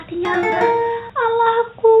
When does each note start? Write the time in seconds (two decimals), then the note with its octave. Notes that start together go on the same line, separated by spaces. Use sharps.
0.25 G#4
0.34 F4
0.43 A4
0.52 E4
0.61 A#4